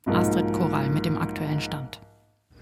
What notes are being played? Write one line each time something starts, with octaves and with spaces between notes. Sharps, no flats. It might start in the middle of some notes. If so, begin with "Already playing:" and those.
B1 G#2 F3 A#3